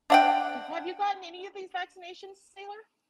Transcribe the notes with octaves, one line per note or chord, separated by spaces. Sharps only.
D4 F#5 G5